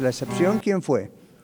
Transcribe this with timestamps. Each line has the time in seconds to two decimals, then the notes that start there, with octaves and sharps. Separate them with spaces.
0.27 B2 G3